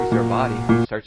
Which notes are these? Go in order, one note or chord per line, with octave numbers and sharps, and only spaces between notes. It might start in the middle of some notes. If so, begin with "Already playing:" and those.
Already playing: F#4 A#4
A#2
A#2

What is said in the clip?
with your body. It starts